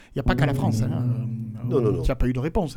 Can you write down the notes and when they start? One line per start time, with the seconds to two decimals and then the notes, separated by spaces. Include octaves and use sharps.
0.26 B2
0.39 C#3
0.51 B2
0.64 A2
0.76 A2
0.89 B2
1.64 B2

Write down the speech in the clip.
Il n'y a pas qu'à la France. Hein, euh, non, non, non. Il n'y a pas eu de réponse.